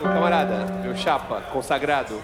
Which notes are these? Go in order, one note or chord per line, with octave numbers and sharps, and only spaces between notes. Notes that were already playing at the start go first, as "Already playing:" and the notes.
F#3 G4 D5 F5 C6 F#6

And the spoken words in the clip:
Ô camarada, meu chapa, consagrado,